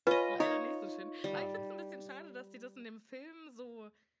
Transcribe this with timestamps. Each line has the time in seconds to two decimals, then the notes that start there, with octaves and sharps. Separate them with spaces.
0.07 F4 B4 C#5 D#5 G#5 B5
0.40 D#4 C#5
1.24 G3